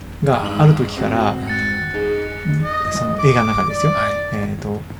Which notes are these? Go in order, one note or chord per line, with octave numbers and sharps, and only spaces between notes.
G#2 F7 F#7
C4 F#4
F#6 A6 C#7
G#2 G#3
D#5
D6
D5